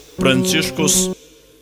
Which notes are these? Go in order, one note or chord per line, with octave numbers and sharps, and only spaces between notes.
F#3
F#3
C3
C3
F#3
F#3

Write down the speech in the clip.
Pranciškus